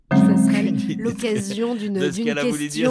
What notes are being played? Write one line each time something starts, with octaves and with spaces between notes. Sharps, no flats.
D3 F#3 G#3 C4 C#4